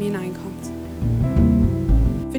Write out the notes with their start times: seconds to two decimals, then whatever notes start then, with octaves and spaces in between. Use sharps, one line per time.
1.02 A#1
1.20 C3
1.36 D#2 G3
1.63 F#2
1.89 A1
2.06 G1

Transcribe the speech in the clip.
hineinkommt. Für